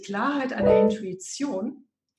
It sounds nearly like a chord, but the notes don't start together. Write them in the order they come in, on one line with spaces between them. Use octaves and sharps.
D5 B4 D#5 A4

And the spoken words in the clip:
Klarheit einer Intuition